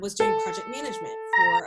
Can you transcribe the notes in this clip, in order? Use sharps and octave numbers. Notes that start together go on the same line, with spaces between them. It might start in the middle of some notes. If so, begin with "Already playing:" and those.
A4
A#5